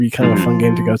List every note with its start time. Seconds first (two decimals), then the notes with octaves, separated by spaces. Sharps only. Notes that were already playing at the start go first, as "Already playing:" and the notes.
0.23 F3
0.63 F3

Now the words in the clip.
be kind of Mhm. a fun game to go